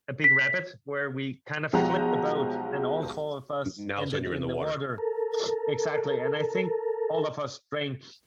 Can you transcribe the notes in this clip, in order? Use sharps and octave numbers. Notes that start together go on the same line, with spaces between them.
B6
B1 F3 G#3 F#4 G4 A#5
A4 A#4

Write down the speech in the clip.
a big rabbit, where we kind of flipped the boat, and all four of us now ended in, in, the, the water. water. Exactly, and I think all of us drank